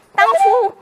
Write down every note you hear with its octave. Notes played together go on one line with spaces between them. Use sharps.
F5
C#6
E5
G5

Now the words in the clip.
当初